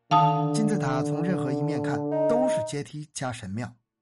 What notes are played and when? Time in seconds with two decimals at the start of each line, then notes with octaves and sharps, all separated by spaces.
0.11 D3 D#3 D4 F5 A5 D#6
2.12 D#4